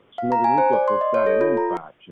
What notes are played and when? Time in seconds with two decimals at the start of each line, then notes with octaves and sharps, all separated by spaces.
0.18 F5
0.32 A#5
0.44 G#5
0.58 C5
0.73 D5
0.88 C6
1.01 D#5
1.14 C#5
1.26 A4
1.41 F4
1.57 A#5